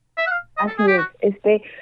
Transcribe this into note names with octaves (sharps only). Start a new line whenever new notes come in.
E5
F#5
F5
D#5
A4
G#4
G4
F#4